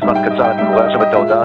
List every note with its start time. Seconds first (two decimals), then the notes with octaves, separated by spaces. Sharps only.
0.02 G#2 G3 E5
0.15 G5
0.31 D#5
0.44 G5
0.58 G#2 G3 E5
0.73 D#5
0.86 D#5
1.00 D#5
1.15 A#2 G#3 E5